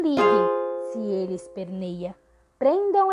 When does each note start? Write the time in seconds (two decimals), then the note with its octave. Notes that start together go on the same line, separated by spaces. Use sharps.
0.17 F4 G#4 C5 F5